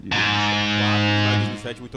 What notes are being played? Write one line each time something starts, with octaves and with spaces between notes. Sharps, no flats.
G#2